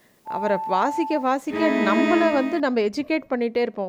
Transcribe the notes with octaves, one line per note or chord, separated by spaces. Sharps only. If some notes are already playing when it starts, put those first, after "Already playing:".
A5
A3 D#4 E4 G#4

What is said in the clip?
அவரை வாசிக்க வாசிக்க நம்மளை வந்து நம்ம எஜுகேட் பண்ணிகிட்டே இருப்போம்.